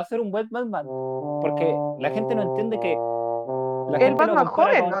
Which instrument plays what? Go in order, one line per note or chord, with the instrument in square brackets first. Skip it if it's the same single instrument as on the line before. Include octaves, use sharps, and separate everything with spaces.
[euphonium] C3
D3
C3
A#2
C3
C3